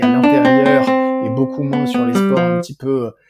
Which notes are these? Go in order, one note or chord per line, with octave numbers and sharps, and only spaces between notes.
B3
D4
C4
C4
C4
B3
B3
G3
F3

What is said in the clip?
à l'intérieur, et beaucoup moins sur les sports un petit peu